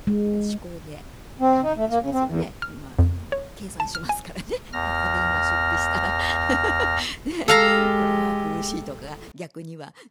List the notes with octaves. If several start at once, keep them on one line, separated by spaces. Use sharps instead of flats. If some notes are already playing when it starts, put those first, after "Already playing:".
G#3
C4
D#4
A3
A#3
C#3
C4
E2
F6
F2
C#5
A5
F6
G#5
E2 F6 A#6
G#3 G4 A4 F5 A#5